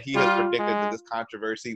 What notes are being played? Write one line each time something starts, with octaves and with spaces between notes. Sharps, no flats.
G3 F4
G#3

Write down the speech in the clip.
he has predicted that this controversy